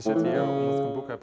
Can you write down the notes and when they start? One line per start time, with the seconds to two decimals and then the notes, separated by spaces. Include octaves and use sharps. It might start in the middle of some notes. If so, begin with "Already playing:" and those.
0.06 A2
0.15 E3
0.25 F3
0.34 C#3